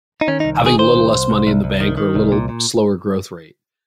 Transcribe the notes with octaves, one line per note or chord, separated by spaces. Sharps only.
D#4
D#3 C#4
D#4
C2
D#3 G#4
D#3 C5
C2
C2
C2
C2
C2
D#3
D#3
C2
A#2
A#2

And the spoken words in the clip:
having a little less money in the bank or a little slower growth rate.